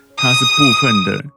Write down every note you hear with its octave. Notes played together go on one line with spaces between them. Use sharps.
D#6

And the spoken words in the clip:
他是部分的